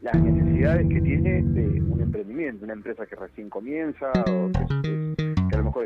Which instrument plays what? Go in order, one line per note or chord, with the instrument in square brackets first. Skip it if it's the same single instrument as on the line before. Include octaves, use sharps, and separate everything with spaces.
[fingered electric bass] F#1 D#2 E3
[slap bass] F#3
F#3
E1
C#3
D#3
D#3
F#2
C#2